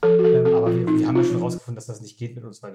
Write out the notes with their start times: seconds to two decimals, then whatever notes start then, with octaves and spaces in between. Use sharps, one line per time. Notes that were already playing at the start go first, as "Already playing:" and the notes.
0.03 F3 A4
0.19 F#4
0.24 F3 A4
0.45 C4 A4
0.66 F3 F4
0.87 C4 D#4
1.08 C4
1.15 F4
1.30 F3